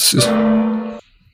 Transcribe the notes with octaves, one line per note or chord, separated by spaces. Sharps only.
A3 A#3 B4 D5